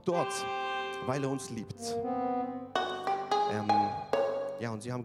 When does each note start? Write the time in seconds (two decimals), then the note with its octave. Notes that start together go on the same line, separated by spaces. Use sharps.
0.12 G4 C5
1.76 A#3
2.01 B3 C4
2.75 F#4
3.07 G4
3.31 G#4
3.69 G#5
4.13 C#5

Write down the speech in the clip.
dort, weil er uns liebt. Ähm, ja, und sie haben